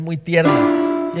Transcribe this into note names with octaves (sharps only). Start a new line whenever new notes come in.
D4 E4 F4 G4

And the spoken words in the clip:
muy tierna. Y